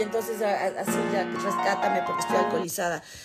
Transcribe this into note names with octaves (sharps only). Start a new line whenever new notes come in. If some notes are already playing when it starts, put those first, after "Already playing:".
Already playing: A#2 F#3
A#2 F3 G#3
C#6
C6
F#5 A#5
F5 G#5
C6
A#5
A#2 G#3 G#5 C6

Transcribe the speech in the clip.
entonces así ya rescátame porque estoy alcoholizada.